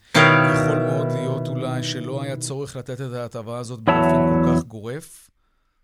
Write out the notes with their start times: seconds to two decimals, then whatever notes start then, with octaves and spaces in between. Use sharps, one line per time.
0.14 B2 D#3 E4 C#5 F5 G5
3.87 E2 F#3 E4 C#5 E5 A5